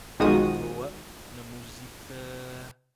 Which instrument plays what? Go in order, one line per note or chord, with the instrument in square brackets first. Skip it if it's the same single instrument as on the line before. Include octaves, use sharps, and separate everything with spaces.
[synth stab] B1 D#3 F3 G#3 F#4 D#6